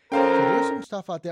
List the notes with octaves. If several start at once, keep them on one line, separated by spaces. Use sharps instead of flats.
F2 C#4 A4 A#4 C5 F5 G5